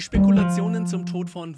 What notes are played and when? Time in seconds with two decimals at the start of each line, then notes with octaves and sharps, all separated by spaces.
0.14 G3
0.36 F3